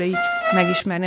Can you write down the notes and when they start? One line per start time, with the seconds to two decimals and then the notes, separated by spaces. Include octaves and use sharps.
0.14 F5
0.43 E5